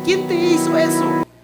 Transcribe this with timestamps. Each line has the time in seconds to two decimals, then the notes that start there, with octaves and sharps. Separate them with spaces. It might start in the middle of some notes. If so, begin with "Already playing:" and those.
Already playing: D#3 F#3 B3
0.37 E4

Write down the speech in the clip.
¿Quién te hizo eso?